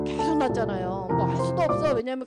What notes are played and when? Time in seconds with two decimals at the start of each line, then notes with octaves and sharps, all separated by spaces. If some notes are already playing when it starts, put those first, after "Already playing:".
Already playing: D2 D3
0.19 A4 A5
0.49 C2 A#2
1.09 F2 C3 E3 A#4 A#5
1.30 A#5
1.39 C5 C6
1.69 C2 A#2 D5 D6